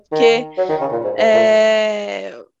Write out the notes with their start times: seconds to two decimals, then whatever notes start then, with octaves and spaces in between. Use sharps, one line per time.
0.12 D#3
0.58 F#3
0.69 D#3
0.81 C#3
0.92 A#2
1.04 G#2
1.18 G#2
1.34 A#2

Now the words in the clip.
porque é,